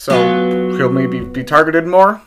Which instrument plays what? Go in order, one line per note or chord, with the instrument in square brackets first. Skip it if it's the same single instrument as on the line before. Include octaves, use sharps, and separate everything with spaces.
[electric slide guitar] F#3 [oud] B3 F4 G#4